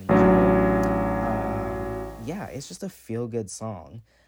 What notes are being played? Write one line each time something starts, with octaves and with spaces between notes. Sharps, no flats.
A1 F#3 D4